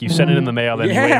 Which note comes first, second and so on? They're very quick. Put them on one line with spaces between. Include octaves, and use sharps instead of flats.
F3 E3 D3 F4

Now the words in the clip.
You sent it in the mail, then you Yeah.